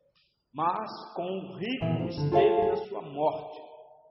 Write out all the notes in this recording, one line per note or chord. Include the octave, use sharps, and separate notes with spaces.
A#2 D#3 E3 B3 E5
F3
D3
F4 G4 A4 C#5 E5 F5
G4 G#4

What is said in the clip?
mas com o rico esteve na sua morte,